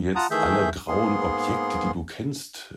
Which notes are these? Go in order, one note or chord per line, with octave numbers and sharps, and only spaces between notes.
F4 F#5 A5 A#5 D#6
D#3 E3 A3 G#4 E5 G6
G#2 A#3 B3 G#4 C6